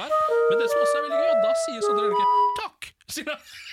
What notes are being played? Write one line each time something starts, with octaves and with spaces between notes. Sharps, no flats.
D#5
A#4
D5
E5
G#4
B5